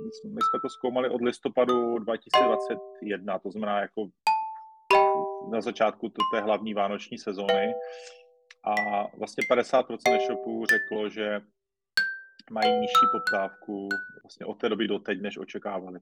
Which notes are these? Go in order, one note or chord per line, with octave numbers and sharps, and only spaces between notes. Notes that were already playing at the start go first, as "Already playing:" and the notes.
Already playing: A4
E6
D#6
G4 D#5 F#5 C6
A5
G4 D#5 G5 B5
C6
B4 E5 G5
B6
C7
G4 D#5 F#5 C7
A6
G6
B4 F#5
E6
F#6
F#6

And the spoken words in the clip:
my jsme to zkoumali od listopadu 2021, to znamená jako na začátku té hlavní vánoční sezóny. A vlastně 50% e-shopů řeklo, že mají nižší poptávku vlastně od té doby do teď, než očekávali.